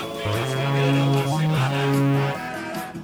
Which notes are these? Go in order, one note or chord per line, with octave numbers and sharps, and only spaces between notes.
G#2
A#2
C3
C#3
C#3
D#3
C3
C#3